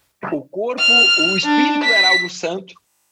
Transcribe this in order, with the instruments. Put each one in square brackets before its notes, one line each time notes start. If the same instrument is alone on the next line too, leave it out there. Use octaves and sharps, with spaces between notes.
[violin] F6
D4
B6